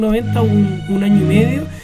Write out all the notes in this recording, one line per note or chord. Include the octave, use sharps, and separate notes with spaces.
G#2 D#3 F#5
F#2 D#3 D#5